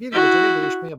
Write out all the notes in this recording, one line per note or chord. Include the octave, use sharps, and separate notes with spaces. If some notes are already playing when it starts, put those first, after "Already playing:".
E4 F#4